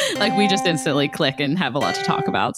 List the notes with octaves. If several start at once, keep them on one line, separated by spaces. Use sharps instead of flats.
C4
G4 F#5